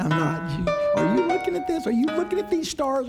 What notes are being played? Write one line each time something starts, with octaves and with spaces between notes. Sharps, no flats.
E3
D5
D#3
A#4
F#5
G#3